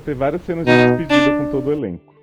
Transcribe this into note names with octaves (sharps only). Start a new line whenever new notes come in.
B2 D#4
D4